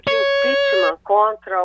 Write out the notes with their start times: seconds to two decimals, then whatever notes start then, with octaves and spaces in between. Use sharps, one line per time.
0.07 C#5